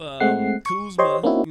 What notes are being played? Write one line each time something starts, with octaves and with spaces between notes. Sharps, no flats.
G#3 A3 C4 F#5 C7
C#6
G4 C5 C#5 D#5 C6
A#3 C4 C#4 D#4 E4 F#4